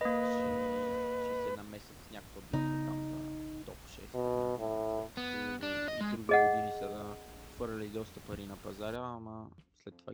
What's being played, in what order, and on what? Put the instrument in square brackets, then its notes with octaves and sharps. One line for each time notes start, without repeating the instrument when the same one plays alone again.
[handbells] A#3 D#5 [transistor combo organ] B4
[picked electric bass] C#3 B3 [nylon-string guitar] D#4
[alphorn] B2
A2
[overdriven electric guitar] B3
D4
D#5
G#3
[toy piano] G#4 D#5 F#5